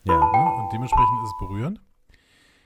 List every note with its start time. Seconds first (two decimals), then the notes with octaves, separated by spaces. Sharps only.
0.09 E4 B4 B5
0.22 A5
0.34 G5
0.46 A5
0.92 A5
0.97 B5